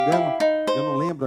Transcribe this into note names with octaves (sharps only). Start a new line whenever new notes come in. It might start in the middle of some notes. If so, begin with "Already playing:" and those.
Already playing: G4 F5
E4
D#4
C5